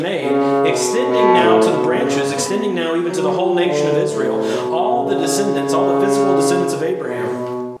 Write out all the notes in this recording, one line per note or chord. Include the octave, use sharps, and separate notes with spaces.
C#3
B2
B2
A2
B2
C#3
B3
F#3
F3
D3
A2
B2
C#3
B2
B2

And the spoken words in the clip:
made, extending now to the branches, extending now even to the whole nation of Israel, all the descendants, all the physical descendants of Abraham.